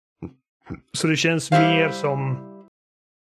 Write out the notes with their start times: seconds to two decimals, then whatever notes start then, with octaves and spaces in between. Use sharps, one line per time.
1.52 G3 E4 G4 C5 F5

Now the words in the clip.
så det känns mer som